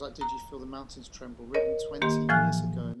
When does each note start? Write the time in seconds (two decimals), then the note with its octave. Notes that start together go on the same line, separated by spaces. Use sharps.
0.21 A#5
1.54 A#4 C#5 D#5
2.02 D#3 A#3 G4 C6
2.29 A2 E3 F3 G#5 F6 F#6